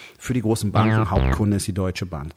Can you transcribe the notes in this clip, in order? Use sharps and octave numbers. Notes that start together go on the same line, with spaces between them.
A2
C2